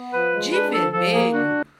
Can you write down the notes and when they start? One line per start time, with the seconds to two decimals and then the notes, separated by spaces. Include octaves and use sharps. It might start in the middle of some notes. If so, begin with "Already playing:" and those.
Already playing: B3
0.13 F3 B4
0.34 G#3
0.53 D4 B4
0.73 F3 A4
0.93 F3 A4
1.13 A#3 G#4
1.33 D4 F#4